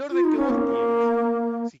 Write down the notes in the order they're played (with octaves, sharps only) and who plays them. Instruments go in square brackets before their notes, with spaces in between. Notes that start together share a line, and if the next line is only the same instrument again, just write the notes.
[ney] F4
D#4
C#4
A#3